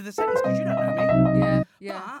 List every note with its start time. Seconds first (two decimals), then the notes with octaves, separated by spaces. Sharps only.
0.18 A4
0.27 B4
0.36 C5
0.44 B2 G3 C4 D#5
0.70 E5
0.77 D#5
0.88 D#5
0.98 D#5
1.09 C2 C3 F#3 C4 D#4 E5
1.25 D#5
1.42 D#5